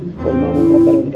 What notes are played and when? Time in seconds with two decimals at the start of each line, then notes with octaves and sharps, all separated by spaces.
0.16 E2 A2 C4
0.55 E4